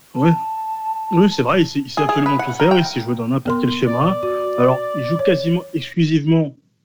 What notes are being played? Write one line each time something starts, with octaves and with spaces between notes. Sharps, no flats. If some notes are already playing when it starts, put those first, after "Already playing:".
A5
G#4
G#4
B4
F#5
A#4
G5
B3 A#4 C6
D5
F#4
C#5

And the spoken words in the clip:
Ouais. Oui, c'est vrai, il sait, il sait, absolument tout faire, il sait jouer dans n'importe quel schéma. Alors, il joue quasiment exclusivement